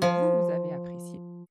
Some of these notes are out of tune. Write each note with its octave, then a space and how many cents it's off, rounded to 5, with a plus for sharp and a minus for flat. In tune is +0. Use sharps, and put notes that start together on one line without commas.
F3 +0 G#5 +35